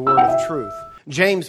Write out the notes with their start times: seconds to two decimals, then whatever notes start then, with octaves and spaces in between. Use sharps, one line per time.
0.07 E6
0.17 G5
0.28 E5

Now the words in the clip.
word of truth. James